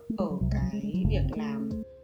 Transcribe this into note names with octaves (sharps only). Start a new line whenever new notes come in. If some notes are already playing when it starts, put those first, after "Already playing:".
A3
G#3
F#3
C2 C3 F#3
G#3
F#3
G#3
G#3
F#3
G#1 F#2 C#3 A3
C#4
C4
A3